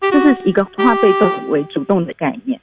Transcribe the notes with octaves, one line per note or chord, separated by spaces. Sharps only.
G4
F#4
G4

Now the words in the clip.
就是一个化被动为主动的概念。